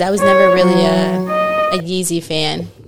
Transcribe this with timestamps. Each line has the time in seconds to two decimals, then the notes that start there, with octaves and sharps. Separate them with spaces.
0.20 C#5
0.60 F#3
1.29 D#5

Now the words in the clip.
I was never really a a Yeezy fan.